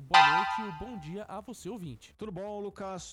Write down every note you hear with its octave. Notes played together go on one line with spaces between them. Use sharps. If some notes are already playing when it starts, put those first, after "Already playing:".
G5 A5 B5 C6 D#6 F6